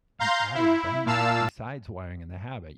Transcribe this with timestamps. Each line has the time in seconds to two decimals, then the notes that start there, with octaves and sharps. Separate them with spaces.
0.19 F5 A#5 C6 G6
0.54 E4
1.06 A#2 F5 A5 E6